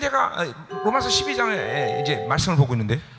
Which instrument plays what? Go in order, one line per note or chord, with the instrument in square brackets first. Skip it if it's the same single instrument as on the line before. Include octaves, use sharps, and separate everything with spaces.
[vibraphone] G4 G#4 F#5 C6 D6
A4 C5 E5 F#5 G5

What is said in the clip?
내가 어, 로마서 12장에 이제 말씀을 보고 있는데